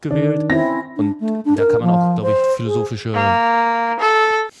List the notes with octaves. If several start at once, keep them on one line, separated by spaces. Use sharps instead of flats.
D#3 D4
C4 C#4 E4 A#6
D4
A3
D4
A#4
F3
C5
G#4
A#3
A4